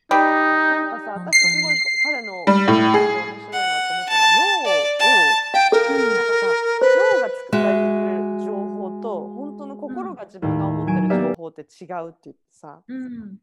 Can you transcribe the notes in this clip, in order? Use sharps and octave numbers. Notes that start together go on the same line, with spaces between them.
G3 D#4
C7
G3
A2
G#4
F#5
A5
D5
A5
F5 G5
A4 A#4
B4 C5
G#3 F#4 E5
D#2 A2
F#3 G#5 D7 E7
A#3 B3 G4 D5 E5